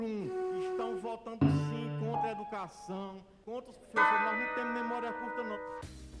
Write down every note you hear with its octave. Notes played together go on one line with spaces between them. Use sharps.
F#4
D3
G#5
D4 D#4 B4